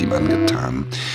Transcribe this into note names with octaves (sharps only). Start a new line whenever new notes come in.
C5
D#4
E4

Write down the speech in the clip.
ihm angetan.